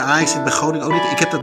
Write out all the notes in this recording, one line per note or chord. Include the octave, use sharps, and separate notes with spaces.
D4 E4 A4
F#3 D5 G#5 B5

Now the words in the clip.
Ajax zit bij Groningen ook niet. Ik heb dat